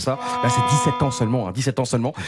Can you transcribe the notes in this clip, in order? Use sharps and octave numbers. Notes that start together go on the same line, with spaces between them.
B3 F5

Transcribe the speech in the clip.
ça. Là, c'est 17 ans seulement. Hein, 17 ans seulement.